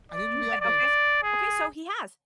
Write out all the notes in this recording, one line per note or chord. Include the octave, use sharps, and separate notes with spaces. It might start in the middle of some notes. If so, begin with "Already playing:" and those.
D5
D5
G#4